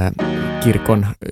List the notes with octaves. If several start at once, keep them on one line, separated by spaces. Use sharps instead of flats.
D#2 F#3 D#4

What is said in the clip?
kirkon